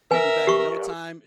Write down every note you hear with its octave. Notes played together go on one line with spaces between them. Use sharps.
A#4 B4 E5 G#5
G4 C#6